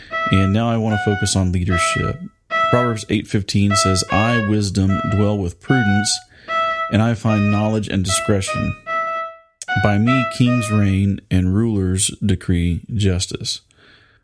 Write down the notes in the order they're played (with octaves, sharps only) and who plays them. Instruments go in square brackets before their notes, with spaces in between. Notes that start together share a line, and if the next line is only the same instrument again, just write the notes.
[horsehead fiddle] E5
F#5
E5
E5
E5
C#5
E5
F#5
E5
D#5
E5
D#5
E5
F#5
E5
D#5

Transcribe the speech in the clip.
And now I want to focus on leadership. Proverbs 8:15 says, "I wisdom dwell with prudence, and I find knowledge and discretion. By me kings reign and rulers decree justice."